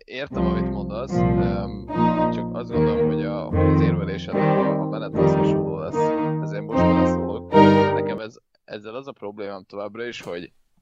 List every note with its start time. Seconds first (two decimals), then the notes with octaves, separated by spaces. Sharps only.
0.31 C2 C3 F3
1.12 C2 A#2 F3
1.91 A#1 A#2 F3 D#4
2.72 D#2 D#3 A#3
3.52 F2 D#3 C4
4.32 D#3 G3 C4 G4
5.13 G1 F2 D#3 G3 D#4
5.93 D#3 A#3 D#4
6.73 F2 F3 C4 D#4 C5
7.53 G1 G2 G3 D#4 A#4